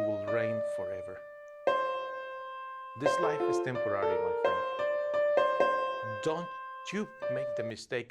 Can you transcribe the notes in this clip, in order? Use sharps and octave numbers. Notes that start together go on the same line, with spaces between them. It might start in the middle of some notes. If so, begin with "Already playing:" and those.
Already playing: D#5
D5
C5
C5
A4
F4
D5
A4
A#4
C5
D5
D5
C5
C5
D5